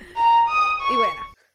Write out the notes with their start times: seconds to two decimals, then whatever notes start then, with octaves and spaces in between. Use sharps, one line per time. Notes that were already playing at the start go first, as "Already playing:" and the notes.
0.16 A#5
0.48 D#6
0.81 C#6